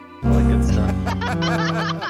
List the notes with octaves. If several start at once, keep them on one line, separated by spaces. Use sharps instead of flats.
C2 A#3
F#2
E3